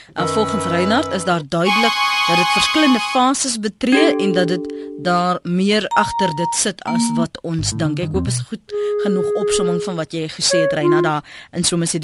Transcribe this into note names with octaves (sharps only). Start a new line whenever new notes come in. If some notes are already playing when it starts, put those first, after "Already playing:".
F#2 D#3 B4 E6
G#5 C6 C#6 D#6 F#6
D4 G4 A4
A#5
A#3
G#1
A2
D3
G2 D#3
E2 C4
B2
G#4
C#5
F4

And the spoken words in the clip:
Uh, volgens Reinhard is daar duidelik dat dit verskillende fases betree en dat dit daar meer agter dit sit as wat ons dink. Ek hoop is goed genoeg opsomming van wat jy gesê het Reinhard daar in Somerset